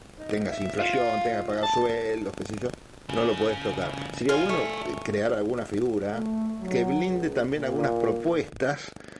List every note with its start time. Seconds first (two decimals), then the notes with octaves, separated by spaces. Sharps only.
0.19 D#4
0.52 E5
0.79 F4
1.62 A5
3.09 C#3
4.29 F4 D5 G#5
4.49 A3
6.14 A3
6.60 F#3
7.06 C#2
7.56 A#2